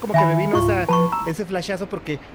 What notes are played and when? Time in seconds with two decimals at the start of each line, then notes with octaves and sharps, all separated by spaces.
0.14 D#3 E5 G#5 B5
0.53 C#2 G#2 E4 F4 C#6
0.89 F3 B4 A5 B5 C#6
1.12 A#5 E6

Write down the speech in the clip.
como que me vino esa, ese flashazo porque